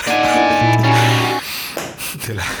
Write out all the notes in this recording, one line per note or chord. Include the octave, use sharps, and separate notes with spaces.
D3 A#3 D#4 D5 F#5 G#5
A#3 D4 E4
A#2 E4
F#3 G3 C#4
F#4